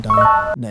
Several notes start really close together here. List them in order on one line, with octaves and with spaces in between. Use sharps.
C#6 E6 D#5 F#6 A5